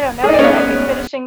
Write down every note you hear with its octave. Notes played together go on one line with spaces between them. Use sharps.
G#4
D#4
D5
C#4
B3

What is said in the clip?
don't know yet. I mean, finishing